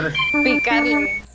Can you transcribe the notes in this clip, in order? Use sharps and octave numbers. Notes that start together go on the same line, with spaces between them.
C6 D7
D4
D4 C#7